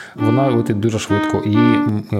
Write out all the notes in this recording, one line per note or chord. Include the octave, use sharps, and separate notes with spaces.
D4
D#4
D4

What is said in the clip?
Вона летить дуже швидко і е,